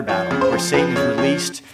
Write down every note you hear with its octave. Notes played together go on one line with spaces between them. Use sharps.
F3 C#5
C#3
C5
F3
F3 B4
C#3 C#5
F3 C#5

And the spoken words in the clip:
battle where Satan is released